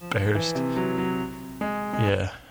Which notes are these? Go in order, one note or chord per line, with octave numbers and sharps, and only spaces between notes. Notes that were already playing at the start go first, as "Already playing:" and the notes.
Already playing: F3
E3
C3
F#3
F#3
G#3
G#3